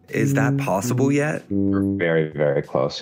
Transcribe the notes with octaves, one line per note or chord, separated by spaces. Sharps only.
C#3
B2
G2